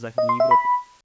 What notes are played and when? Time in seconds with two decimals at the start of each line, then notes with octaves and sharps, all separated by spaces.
0.18 D#5
0.29 C6
0.40 E5
0.51 B5